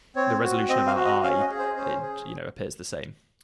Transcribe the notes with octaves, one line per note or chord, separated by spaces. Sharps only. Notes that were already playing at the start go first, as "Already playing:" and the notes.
C4 C#5
F#4
C4 D#5
F5
F#4
D#5
C#4 F5
D#5
G#4
C5
C#4 C5
G#4